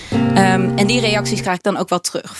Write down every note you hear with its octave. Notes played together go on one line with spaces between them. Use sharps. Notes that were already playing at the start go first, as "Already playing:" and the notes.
C3 A#3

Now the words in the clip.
Um, en die reacties krijg ik dan ook wel terug.